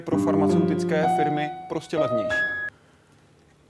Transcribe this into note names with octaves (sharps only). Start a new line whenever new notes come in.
G2
F3
F#5
D#5
G#6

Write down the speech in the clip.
pro farmaceutické firmy prostě levnější.